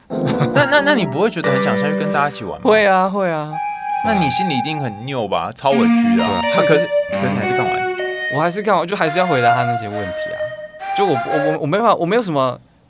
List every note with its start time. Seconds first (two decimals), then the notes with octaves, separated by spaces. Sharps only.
0.10 D#3 F3 G#3 A3 B3 C4
0.31 A#3 B3 D4 F4 B4
0.54 G5 A#5 F6 G#6
0.77 G3 D4 G4
0.97 E5 A#5
1.44 G3 B4 D5 D6 A#6
3.50 G5 G#5
5.72 A#3
6.19 A#5
6.43 D5
7.12 G2
7.43 F#4
7.99 D#5
9.05 F5
9.92 D#5
10.81 G5
11.14 F5
11.29 C#5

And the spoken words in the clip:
那那那你不会觉得很想下去跟大家一起玩吗？会啊，会啊。那你心里一定很拗吧？超委屈的、啊。对啊，他可是可是你还是看完，我还是看完，就还是要回答他那些问题啊。就我我我我没办法，我没有什么